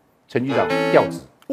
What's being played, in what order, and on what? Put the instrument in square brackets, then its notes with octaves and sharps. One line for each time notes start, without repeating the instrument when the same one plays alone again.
[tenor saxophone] A#2 [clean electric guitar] G#4 B4 [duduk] A4
[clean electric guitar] E3 C4 [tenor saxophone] C#4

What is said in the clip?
陈局长调职。